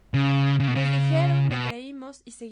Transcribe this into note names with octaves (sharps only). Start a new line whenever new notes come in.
C#3
C#3
B2
C#3
B2